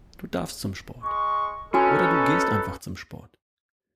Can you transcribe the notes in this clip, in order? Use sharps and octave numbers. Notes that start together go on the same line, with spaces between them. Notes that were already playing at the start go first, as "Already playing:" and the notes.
G#3 C#6
C#4 D#4 F#4 A4 B4 G#5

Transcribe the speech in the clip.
Du darfst zum Sport. Oder du gehst einfach zum Sport.